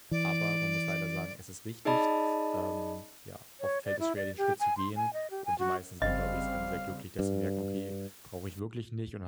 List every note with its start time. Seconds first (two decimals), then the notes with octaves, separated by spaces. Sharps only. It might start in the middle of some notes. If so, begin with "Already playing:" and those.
0.11 E3 D5
1.85 D#4 G#4 D5 D#5 A5 B5
3.60 C#5
3.85 D5
3.99 E4
4.16 D5
4.37 G4
4.60 G#5
4.77 C6
4.96 G#5
5.13 D#5
5.30 G4
5.45 G#5
5.59 F#4
6.02 G1 C#3 G3 C4 D#5 F5
7.19 G2